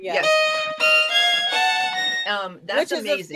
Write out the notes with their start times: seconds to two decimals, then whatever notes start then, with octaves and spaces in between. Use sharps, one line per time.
0.23 D#5
0.80 D#5 F6
1.11 F5 G#6
1.49 F#5 A5
1.96 A#6